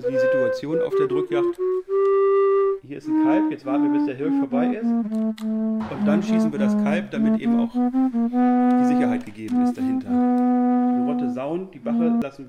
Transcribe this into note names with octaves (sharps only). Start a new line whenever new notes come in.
B4
C5
B4
G4
F#4
F4
F#4
G4
D#4
D4
C#4
B3
A#3
G#3
A3
A3
G#3
G#3
A3
G#3
A3
A#3
B3
C4
A#3
B3
B3
C4
B3
A#3